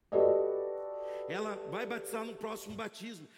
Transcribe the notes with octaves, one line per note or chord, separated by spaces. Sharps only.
F#4 G4 A4 B4 D5 D#5